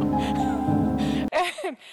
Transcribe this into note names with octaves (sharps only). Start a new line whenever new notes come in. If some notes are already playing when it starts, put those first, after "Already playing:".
Already playing: D2 D3 G#3 C4
G#5
G5
D2 D3 G#3 C4